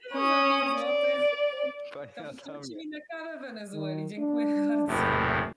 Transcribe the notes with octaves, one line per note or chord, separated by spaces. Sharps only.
C#4 D#6
D5
D#3
D4
F#1 E2 A2 C3